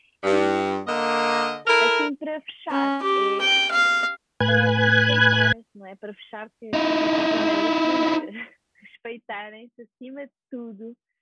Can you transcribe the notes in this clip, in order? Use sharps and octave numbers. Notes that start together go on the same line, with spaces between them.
G2
D3 A#3 A#4 D#5
E4 A4 A#4
C#4
G4
G5
F5
A2 B4 G#5 F#6 G#6
D#4 E4